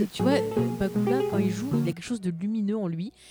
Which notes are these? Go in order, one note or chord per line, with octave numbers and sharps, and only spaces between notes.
A2 F#3 A3 G#4
A4
A4
B2 F#3 A#3 G#4
B2 G#3
G4
G#4
A2 F3 G#3
D3 F#3 A#3